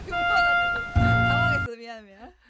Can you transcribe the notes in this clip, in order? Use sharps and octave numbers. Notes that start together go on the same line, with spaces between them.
F5
A#1 F#2 F5